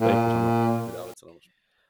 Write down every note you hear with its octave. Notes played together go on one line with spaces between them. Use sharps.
A#2